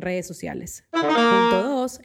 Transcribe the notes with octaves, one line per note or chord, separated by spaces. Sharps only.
E4
D3
D#4
A#3